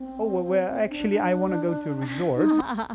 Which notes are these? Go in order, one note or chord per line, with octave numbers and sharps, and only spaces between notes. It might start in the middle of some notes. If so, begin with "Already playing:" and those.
Already playing: C4
D4
D#4